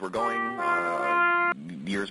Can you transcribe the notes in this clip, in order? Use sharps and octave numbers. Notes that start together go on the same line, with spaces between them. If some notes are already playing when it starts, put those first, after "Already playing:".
G4
F4
F4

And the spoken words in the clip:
were going uh, years